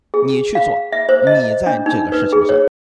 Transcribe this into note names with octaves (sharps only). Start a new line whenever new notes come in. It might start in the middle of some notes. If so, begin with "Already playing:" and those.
G#4
F5
E5
C5
D#5
D4
D#4
B4
G#4
C#5